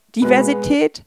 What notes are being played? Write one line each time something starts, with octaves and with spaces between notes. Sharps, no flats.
B2 G#3 B3 B4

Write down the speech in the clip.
Diversität.